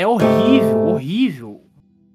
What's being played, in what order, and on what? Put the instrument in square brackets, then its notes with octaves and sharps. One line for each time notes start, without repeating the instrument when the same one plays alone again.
[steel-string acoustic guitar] G#2 A3 G4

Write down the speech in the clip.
é horrível, horrível.